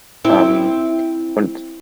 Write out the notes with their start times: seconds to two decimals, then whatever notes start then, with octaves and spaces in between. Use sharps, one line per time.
0.25 C4 E4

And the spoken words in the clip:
Ähm, und